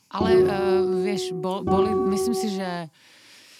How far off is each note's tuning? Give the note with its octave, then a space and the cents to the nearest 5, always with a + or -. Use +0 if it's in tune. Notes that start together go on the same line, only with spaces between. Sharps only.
F#4 -5
F#4 +40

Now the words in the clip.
Ale uh, vieš, bol, boli, myslím si, že